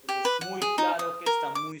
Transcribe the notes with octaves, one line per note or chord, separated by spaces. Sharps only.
G4
B4
F#5
G#4
D#4
D#6
A#4
D6